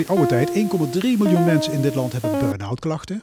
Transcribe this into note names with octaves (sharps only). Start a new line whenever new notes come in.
F4
D#4
F4
D#4
D#4
C#4